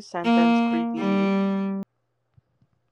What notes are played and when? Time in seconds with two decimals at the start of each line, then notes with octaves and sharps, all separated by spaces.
0.24 A#3
0.98 G3